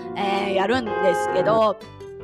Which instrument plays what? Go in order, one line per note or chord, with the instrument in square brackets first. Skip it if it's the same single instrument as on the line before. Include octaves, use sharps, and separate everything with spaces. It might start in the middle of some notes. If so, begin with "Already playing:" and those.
Already playing: [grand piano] A#2 F3 F4 F#4
F#4
F#4
G#4 C5
C3 D#3 F#4 A#4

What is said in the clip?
えー、やるんですけど、